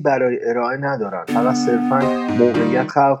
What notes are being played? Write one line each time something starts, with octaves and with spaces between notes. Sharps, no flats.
D3 B3
G4 C5 D#5
G#2
D#3 G3 F4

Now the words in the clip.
برای ارائه ندارن. فقط صرفا موقعیت خلق